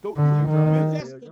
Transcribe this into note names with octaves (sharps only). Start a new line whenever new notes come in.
D3
D#3